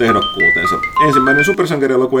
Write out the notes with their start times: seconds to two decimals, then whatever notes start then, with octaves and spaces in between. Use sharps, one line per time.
0.08 D#6
0.22 G7
0.40 B6
0.65 D#6
0.83 C7
0.96 C6
1.13 E6
1.27 G6
1.39 D7